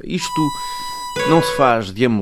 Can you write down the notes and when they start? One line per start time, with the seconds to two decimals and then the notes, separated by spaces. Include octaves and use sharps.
0.22 B5
1.16 B4 C#5